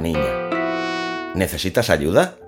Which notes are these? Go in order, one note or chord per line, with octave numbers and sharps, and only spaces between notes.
F3 B3 G4 C5
E4 F#4 E6 B6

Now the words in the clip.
niña. ¿Necesitas ayuda?